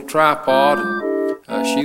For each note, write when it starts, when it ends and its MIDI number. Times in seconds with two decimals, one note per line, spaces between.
0.48 0.98 56
0.48 0.98 65
0.48 0.98 86
0.48 0.98 91
1.01 1.31 62
1.01 1.31 64
1.01 1.31 67
1.01 1.31 69
1.01 1.31 75
1.50 1.80 58
1.50 1.80 61
1.50 1.80 71
1.50 1.80 76
1.50 1.80 80
1.50 1.80 82